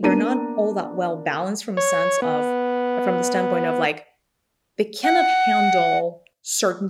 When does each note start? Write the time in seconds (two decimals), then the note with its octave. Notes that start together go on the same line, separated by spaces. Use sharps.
0.03 A#3 B3 D4 A#5 D#7
1.77 C#5
2.22 B3
5.04 F#5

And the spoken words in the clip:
they're not all that well balanced from a sense of, from the standpoint of like they cannot handle certain